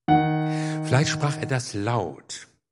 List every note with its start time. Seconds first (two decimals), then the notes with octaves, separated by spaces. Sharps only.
0.08 D#3 F#5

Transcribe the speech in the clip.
Vielleicht sprach er das laut.